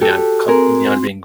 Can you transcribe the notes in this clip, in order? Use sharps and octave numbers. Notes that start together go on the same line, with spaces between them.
F#4 G4 A4
C4 G#4 A#4
G#4